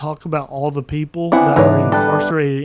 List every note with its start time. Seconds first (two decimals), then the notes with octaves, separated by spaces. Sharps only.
1.32 E3 B3 C4 D4 E4 F#5
1.56 G#2 D3 E3 D4 D#4 C#5
1.92 G3 D4 A4 B4